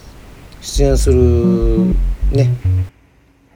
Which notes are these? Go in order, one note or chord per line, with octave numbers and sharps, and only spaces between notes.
F#1
G#1
D#2
E2
F#3
F#1
F#3
F1
G1
B2
F#2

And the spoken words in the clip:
出演するね。